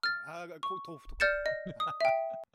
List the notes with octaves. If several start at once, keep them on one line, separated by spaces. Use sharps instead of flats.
F6 A6
C#6
D5 F6 G6 A6 C#7 E7
D#5
D#6
E5 G5